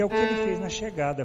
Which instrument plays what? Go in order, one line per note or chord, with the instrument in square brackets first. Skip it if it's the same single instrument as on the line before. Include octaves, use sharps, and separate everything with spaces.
[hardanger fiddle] A3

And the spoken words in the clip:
é o que ele fez na chegada.